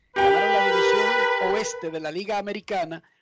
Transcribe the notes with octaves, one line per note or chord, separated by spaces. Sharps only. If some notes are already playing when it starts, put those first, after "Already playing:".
G4 A#4 B4 G5